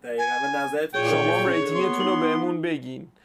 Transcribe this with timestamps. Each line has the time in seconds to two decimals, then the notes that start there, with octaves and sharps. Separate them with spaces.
0.18 G#5
0.94 A#2 G#4 C#5 G5
1.75 B3 C6
2.00 D#4